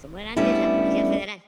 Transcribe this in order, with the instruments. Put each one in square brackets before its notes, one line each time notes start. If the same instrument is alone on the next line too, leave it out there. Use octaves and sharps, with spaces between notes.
[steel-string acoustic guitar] G3 A3 B3 C#4 D4 E4